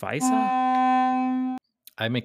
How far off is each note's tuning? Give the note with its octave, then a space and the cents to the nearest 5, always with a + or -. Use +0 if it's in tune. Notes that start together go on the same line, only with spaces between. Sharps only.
C4 -35